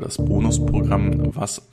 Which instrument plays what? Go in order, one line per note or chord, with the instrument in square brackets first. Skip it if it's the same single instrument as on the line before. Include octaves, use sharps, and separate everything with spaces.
[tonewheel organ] D2 A#2 D3